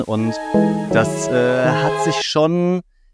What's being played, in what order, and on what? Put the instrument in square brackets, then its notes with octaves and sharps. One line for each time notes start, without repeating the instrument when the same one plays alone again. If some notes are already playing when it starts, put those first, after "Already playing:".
[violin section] D#4 A4 D#5 G#5
[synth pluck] E3 G#3
[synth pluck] D#3 F#3 [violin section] E4 G#4 C#5 E5
[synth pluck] D#3 [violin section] G#4 C5 E5 G#5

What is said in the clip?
Und das äh, hat sich schon